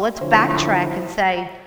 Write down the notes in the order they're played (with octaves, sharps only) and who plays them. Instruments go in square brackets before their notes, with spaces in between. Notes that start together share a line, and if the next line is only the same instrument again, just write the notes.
[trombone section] B1 F3 E4 [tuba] D3 [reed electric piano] C5 C#5